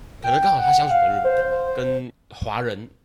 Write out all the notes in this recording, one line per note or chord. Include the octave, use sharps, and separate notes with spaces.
G5
F#5
F5
C5